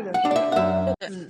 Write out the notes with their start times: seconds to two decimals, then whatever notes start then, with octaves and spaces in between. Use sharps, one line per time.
0.14 F#5
0.25 D4
0.31 D5
0.36 E5
0.52 F#5
0.56 F#2 E5